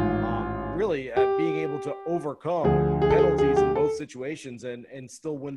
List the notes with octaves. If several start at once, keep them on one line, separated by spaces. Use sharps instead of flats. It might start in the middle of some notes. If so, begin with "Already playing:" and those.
Already playing: A1 G#2 D#3 F4
G4
D2 D3 F3 G#4
G#4
A4
G#4
G#4
G4
A4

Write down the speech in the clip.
um, really, uh, being able to overcome penalties in both situations and and still win